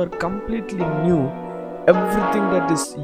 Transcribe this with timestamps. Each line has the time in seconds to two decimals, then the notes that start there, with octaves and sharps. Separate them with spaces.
0.12 A4
0.80 F3 A#4 D5 E5
1.92 G#3 D4 G#4 A#4
2.20 A#3 C#4 E4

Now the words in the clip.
are completely new everything that is